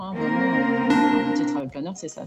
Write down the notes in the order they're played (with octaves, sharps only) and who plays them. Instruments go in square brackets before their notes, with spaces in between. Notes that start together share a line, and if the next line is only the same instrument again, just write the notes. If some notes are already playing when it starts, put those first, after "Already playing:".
[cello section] A#3 C4 A#4
[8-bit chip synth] D4